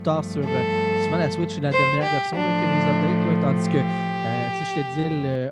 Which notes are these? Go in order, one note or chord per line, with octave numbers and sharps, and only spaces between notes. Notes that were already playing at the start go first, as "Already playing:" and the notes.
Already playing: G2 F3 A3
A4
C5
G4
A2 F3 A3 D4
G4
F2 C3 A3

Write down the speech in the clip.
tard sur. souvent, la Switch, c'est la dernière version là, que les updates. Là, tandis que, si je te dis, le